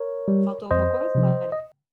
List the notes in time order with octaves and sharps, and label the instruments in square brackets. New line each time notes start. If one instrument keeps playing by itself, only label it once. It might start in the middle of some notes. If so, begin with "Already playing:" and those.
Already playing: [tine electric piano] A#4 C#5
G3
F2 C5 D#5
C3 F3
D#5